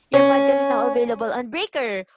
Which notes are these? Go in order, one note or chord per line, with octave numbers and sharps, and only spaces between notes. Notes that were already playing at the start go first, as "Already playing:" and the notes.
C#4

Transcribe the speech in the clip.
Your podcast is now available on Breaker.